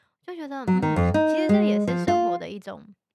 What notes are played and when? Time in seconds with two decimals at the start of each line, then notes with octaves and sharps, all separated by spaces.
0.67 F#3
0.82 D#3
0.96 F2
1.14 D#4
1.49 G#3
1.87 F3
2.08 F4